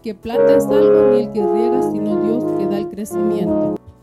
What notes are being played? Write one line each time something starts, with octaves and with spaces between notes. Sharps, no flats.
C#3 G#3 C#4 A#4 C#5
G#4 C5
F4 G#4
G#2 D#3 G#3 D#4
F4
F4
G#2 F3 G#3 F4
D#4